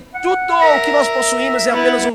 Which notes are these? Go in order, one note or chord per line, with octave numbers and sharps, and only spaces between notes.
F#5
A#4 E5
B3 E4 F#5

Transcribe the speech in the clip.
tudo o que nós possuímos em apenas um